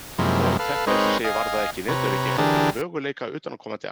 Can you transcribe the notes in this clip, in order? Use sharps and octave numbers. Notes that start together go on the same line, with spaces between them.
F#2 C3 F3 G#3 A#3 E4
A4 B4 F5
G#3 C4 D#4 A#4 B4 C#5
D#5 F5 G#5
C3 B4 C#5 A#5
D3 E3 D4 G4 G#4 A#4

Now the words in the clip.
og þetta eins og segi var það ekki netur ekki heldur möguleika utan að komandi